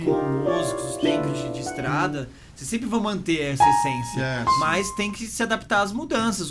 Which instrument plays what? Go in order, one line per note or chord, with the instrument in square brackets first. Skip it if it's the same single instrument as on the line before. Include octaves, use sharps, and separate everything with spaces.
[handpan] D#4 F4 G4 A#4
E4 F4 C#5 D5
D4 E4 F4 A4 B4
F#5
D3
[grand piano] G#5 A#5
C6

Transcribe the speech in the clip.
como músicos, os tempos de, de, estrada, vocês sempre vão manter essa essência. É, mas tem que se adaptar às mudanças.